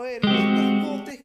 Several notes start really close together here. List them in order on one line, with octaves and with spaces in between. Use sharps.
G#3 G4 C4 F#4